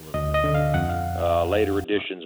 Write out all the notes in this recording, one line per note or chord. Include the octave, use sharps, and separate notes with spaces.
D2 D#5
D#5
D3
F5
F2 F#5
F5